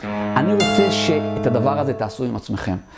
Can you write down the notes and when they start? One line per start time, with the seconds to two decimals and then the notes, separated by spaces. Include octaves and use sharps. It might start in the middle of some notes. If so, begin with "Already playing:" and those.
0.03 G#2
0.60 A3 F5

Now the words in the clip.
אני רוצה שאת הדבר הזה תעשו עם עצמכם,